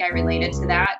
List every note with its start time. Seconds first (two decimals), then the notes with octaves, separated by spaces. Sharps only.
0.13 E2
0.50 C#2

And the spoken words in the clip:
I related to that.